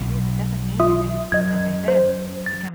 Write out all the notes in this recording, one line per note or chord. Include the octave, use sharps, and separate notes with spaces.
B1
F4 E5 D#6
F#2 D#5 G#6
C5
A6